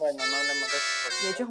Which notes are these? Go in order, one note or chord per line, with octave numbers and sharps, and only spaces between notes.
A4
F4 G4 B4 C#5 D5 E5
F#4 C5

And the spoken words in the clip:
Bueno, no hablemos de esto. Porque De hecho, es